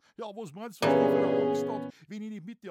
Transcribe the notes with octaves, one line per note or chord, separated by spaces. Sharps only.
G2 A#2 C#3 E3 B3 C#4 G#4